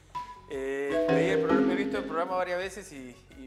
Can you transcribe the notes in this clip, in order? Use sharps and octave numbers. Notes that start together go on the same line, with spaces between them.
B5
D#4 B4 E5
E3 C#4 G4 B4 C5 F#5
A#4
G#3 C4 C#4 E4 F#4 G#4
C5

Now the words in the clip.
Eh, he visto el programa varias veces y,